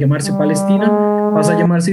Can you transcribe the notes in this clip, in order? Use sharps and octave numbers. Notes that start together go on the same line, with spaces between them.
G3
G#3
G#3